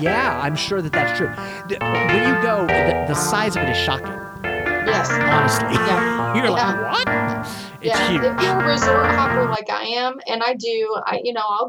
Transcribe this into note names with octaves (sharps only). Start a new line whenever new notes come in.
E2 E4 G4
E3 G3
A#2 D4 F4
G3
A#2 A4
A#4
F4 A4
F3
E2 G4 A#4
D3 F3
F2 F4 A4
E3 G3
E2 F4 A4
D4 F4
C3 E3 G3 C4 E4
A#3 D4
D4
A2 A3 C4
A#3
F3 A3
A#3
A#2
G3
A2 A#3 D4
G3
E2 A#3 D4
A#3
C3 E3 G3 A#3
A#3
F2 A3 C4
A#3 D4
C3 F3 A#3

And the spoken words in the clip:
Yeah, I'm sure that that's true. The- Yeah. When you go, the, the size of it is shocking. Yes. honestly. Yeah. You're like, what? Yeah. It's yeah. huge. If you're a resort hopper like I am, and I do, I you know I'll